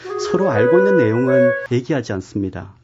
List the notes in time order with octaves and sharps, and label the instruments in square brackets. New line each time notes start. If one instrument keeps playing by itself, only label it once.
[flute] F#4
G#4
C#5
B4
C#5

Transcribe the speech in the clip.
서로 알고 있는 내용은 얘기하지 않습니다.